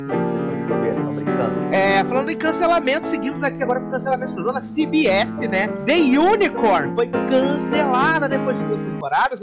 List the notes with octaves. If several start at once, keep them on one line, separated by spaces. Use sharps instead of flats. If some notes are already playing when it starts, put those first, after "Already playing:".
Already playing: C#3
F3 A#3 D4 G4
C#3
F3 A#3 D4 G4
D3
F#3 B3 D4 G4
D3
F#3 B3 D4 G4
A3
C#4 E4 A4
A3
C#4 E4 A4
E3
G#3 B3 D#4
E3
G#3 B3 D#4
A2
F3 A3 D4
A2
F3 A3 D4
G3
A#3 C#4 F4 A#4
G3
A#3 C#4 F4 A#4
F3
G#3 C4 F4 A#4
F3
G#3 C4 F4 A#4
D#3
G#3 C#4
D#3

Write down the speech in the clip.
Hum, vocês estão de bobeira, estão brincando. É, falando em cancelamento, seguimos aqui agora com o cancelamento da dona CBS, né? The Unicorn foi cancelada depois de duas temporadas.